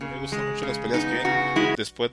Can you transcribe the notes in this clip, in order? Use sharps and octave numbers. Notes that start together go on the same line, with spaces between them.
C#3
G#3
C#3
B3 D#4
C#3 F#4
G#3 E4